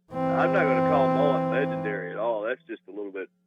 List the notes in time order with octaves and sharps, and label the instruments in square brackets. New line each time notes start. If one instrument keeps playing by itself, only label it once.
[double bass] E3 C4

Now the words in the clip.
I'm not going to call Mullen legendary at all. That's just a little bit